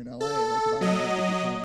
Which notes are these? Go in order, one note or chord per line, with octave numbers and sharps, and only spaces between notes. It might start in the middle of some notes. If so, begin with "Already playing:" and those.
A4
F#3 D#5